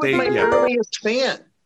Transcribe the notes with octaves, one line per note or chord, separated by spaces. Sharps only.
F4
G#4
A#4
D5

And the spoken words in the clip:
He They was my yeah, earliest fan.